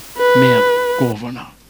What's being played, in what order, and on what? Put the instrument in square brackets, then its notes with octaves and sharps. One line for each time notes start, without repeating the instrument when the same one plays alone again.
[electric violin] B4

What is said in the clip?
med gåvorna.